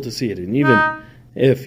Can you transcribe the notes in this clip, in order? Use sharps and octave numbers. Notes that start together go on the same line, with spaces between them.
D#4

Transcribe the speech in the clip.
to see it, and even if